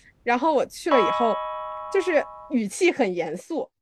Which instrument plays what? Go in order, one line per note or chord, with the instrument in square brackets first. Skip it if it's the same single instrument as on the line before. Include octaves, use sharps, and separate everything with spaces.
[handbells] D#5 G#5 B5 C#6 E6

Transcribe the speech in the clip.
然后我去了以后，就是语气很严肃。